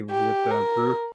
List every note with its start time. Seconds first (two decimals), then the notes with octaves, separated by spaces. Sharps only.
0.11 G4
0.51 A#4